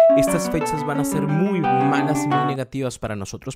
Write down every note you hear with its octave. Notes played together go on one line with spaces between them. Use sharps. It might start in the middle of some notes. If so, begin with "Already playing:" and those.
Already playing: E5
C#4
F#3 D5
B3
B2 A4
B3
C#4
G3
G3
G3
B3 G4
C#3
D4
D4
B2 F#4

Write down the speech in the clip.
estas fechas van a ser muy malas y muy negativas para nosotros.